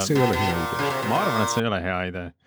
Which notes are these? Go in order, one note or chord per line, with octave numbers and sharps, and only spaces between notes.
B2
B2
A#2
C#3
C3
B2
A#2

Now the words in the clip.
see ei ole hea idee. ma arvan, et see ei ole hea idee,